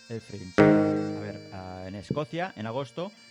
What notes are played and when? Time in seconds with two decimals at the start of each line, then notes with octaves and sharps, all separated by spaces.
0.58 G#2 D#3